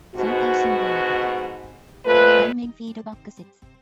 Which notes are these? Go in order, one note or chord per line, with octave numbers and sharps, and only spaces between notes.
G#2 B2 F#4
F2 A#2 A3 B4